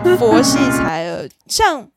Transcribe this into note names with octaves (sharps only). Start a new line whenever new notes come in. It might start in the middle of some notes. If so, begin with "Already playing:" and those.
Already playing: C2 A#2 G#3
C2 A#2 G#3 C#4
F4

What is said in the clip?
佛系才有，像。